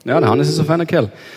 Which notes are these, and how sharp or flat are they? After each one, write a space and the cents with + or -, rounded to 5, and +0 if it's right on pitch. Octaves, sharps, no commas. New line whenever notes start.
C#4 +20 F#4 +0 A4 +0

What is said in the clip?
Ja, der Hannes ist ein feiner Kerl.